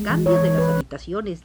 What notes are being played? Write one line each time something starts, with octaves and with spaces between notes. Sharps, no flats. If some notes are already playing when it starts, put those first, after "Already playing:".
Already playing: G#3
E3
E3 C#5
E3
E3 B4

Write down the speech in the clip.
cambio de las habitaciones